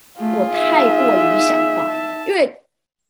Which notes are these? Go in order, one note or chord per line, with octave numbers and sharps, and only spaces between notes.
A3 F4 G#4
D#4 E5
A5